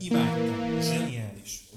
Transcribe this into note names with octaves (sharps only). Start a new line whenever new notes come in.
E3 A#3